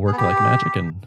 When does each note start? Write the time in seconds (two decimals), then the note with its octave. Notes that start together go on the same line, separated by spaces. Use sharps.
0.07 G#4
0.12 B3
0.18 G4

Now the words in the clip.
work like magic, and